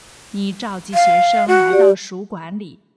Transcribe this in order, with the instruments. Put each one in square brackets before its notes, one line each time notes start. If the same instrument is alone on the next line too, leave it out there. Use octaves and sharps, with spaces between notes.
[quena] F5
F#4
[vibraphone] G4 D5